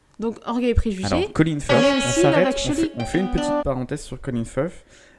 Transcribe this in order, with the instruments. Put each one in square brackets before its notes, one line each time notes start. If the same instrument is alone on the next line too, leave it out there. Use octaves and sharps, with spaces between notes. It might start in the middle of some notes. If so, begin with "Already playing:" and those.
[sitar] C#4
[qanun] G5
B3
D4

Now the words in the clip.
Donc, Orgueil et Préjugés. Alors, Colin Firth, mais on aussi Love on Actually. fait, on fait une petite parenthèse sur Colin Firth.